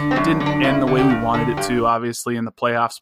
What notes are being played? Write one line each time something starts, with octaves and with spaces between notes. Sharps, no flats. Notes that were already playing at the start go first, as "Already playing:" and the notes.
Already playing: D3
C4
F#2
D3
D4
G2 E4
D3
G4
G2
D3 A4
G2 G4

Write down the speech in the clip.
It didn't end the way we wanted it to, obviously in the playoffs.